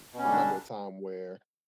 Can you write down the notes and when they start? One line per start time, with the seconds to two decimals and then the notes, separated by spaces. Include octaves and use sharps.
0.13 B2
0.18 C#4
0.23 G3
0.27 D3
0.32 D4